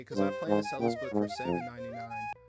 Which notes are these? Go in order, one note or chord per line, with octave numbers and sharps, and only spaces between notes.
A#4
G2 C5
G#2 C5
G#5
A#2 G5
F5
D#5
C#5
G#2
D#5
F5
G#5
F2 A#5
G#5
F5
C5
F5
G#5